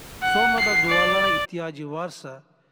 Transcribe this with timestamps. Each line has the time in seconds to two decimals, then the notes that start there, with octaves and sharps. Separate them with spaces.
0.23 F#5
0.60 C7
0.89 D5